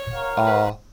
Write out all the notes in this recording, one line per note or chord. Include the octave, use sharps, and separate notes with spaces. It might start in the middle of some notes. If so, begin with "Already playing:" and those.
Already playing: C#5
F#4 A#4 F5
B4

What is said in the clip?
are